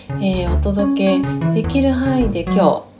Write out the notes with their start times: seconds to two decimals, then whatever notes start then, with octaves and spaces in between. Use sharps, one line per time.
0.10 C#3
0.33 C2
0.47 D2
0.79 C#4
1.07 C#4
1.23 C#3
1.41 E3
1.64 E2
2.06 C#3
2.21 A1
2.47 F#3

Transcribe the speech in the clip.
えー、お届けできる範囲で今